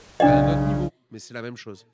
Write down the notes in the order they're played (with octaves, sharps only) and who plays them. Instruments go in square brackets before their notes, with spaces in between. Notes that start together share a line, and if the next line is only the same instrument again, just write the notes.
[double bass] B1 C#3 [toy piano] D4 D5 D#5